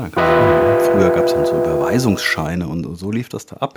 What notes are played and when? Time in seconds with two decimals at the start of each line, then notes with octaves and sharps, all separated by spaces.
0.17 F4 G4 B4 D#5 E5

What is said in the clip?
Dann kam er dann, mhm. früher gab es dann so Überweisungsscheine und so lief das da ab.